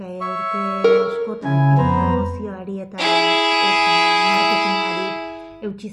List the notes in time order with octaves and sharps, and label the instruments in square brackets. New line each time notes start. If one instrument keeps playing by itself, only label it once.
[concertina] C#5 E5 C#6
[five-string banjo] A#4
[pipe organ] C#3 [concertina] E4 G#5
[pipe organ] F2 B3 [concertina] B4 C5 A#5
[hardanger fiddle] E4 G#4